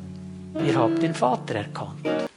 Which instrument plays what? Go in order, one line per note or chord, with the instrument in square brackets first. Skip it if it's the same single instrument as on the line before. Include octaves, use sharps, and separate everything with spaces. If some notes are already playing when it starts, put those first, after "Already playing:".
Already playing: [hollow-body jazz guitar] F#2 D3 F#3
[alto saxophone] D#4
[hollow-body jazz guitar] D3 F3 A3 [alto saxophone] E4
[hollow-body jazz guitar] F#3 A#3 C#4 F#4 A#4 [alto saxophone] D#4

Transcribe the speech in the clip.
ihr habt den Vater erkannt.